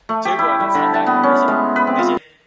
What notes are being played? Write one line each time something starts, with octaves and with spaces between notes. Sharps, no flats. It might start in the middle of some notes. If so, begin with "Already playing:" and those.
A3
G4
E4
G3
D3
A5
B3
C#4
G#3
B4
C4
F4